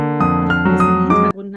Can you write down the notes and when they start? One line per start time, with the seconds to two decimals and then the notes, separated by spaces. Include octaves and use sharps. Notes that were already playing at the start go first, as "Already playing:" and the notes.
Already playing: D3 A#3
0.20 F2 D#6
0.50 F6
0.65 F#3
0.80 D#6
1.10 G#3 D6